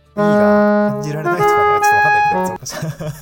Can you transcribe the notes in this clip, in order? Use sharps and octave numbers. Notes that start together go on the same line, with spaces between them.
G#3
F4
G#4
G#5
F#3